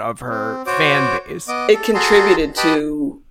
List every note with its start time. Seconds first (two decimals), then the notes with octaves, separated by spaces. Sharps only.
0.29 C4
0.67 F#4 C5 C#5 D6
1.48 B3 D#5 D6
1.74 A4
1.94 F#4 G#4 A4 A#5 C6
2.57 G4 B4 D#5 G5 A5 B5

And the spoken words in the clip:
of her fan base. It contributed to